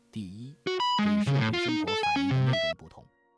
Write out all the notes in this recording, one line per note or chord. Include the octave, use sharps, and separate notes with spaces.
F#4
B5
G#3
C#3
A2
F4
D#4
A4
G#5
C#4
C3
E5